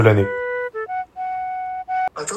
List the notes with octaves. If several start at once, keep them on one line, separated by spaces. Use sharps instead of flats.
B4
A4
F#5
F#5
F#5